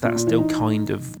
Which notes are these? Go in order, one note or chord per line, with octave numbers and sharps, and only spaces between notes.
A#2
A#2
E3
D#4